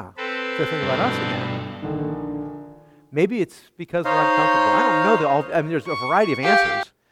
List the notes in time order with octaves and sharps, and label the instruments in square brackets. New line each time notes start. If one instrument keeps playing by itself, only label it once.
[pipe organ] C4 A4 B4
[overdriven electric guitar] G2 B2
[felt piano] A#1 D3 D#3
[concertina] D#4 C5 C#5 D#5 F5
[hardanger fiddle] C#6
G4 F5